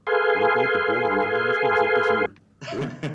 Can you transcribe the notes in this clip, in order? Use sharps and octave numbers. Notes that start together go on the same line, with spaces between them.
G#4 A4 B4 F5 G#5 C6